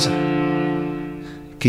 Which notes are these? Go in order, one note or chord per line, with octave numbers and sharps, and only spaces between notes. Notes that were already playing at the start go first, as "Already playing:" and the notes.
Already playing: D3 F3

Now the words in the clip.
זה? כי